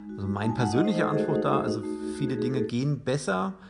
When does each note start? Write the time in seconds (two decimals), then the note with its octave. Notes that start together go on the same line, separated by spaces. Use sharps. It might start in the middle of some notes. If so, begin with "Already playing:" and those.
Already playing: G#3 D#4
0.09 F#4
0.25 G#3
0.37 D#4 A5
0.49 G#5
0.57 G#3 F#5
0.72 D#4 D#5
0.85 A3 C5
0.97 A4
1.05 F#4 G#4
1.20 A3 F#4
1.36 D#4
1.52 A3
1.68 D#4
1.83 A3
2.00 F#4
2.15 A3 F#4
2.28 G#4
2.31 D#4
2.39 G#4
2.47 A3 A4